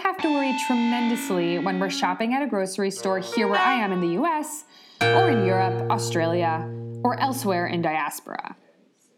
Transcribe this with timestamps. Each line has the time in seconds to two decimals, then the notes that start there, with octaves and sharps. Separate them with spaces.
0.20 C#4 A5
2.97 A#2
3.33 A#4
3.54 F#4
5.01 A#2 G5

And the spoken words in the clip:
have to worry tremendously when we're shopping at a grocery store here where I am in the US, or in Europe, Australia, or elsewhere in diaspora.